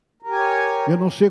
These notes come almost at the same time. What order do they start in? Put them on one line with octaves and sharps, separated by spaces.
A#4 G4 G#5 C#5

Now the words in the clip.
Eu não sei